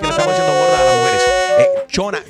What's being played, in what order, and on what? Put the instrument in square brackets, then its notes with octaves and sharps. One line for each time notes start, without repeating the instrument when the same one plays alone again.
[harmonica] D#4
E4
[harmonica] F4 [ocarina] D5
[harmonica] F#4 [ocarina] C#5
[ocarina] C5
C5
A#4
B4
C#5
D5
C#5